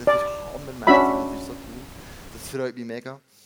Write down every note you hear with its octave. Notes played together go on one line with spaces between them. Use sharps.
D5
C#4 D4 F#4 E5 B5